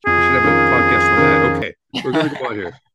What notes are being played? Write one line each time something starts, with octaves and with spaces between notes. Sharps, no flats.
F2 G#4
D#3 C#4 F4 A#4
F2
D#3 C#4 F4 A#4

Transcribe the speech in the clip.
we should have a podcast on that. Okay, we're going to go on here